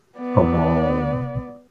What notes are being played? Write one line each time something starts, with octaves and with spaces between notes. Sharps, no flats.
B3 D5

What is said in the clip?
como,